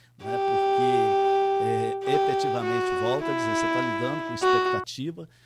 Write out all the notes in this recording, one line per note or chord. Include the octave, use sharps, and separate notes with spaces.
G4
G4
F#4
E4
F#4